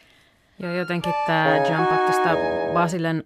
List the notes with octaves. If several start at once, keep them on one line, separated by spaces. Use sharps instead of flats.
F6
D5 A5
C#3 D#4 G#5
F#4
E2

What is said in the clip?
Joo, jotenkin tämä Giambattista Basilen